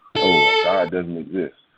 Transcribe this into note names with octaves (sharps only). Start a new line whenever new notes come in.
A4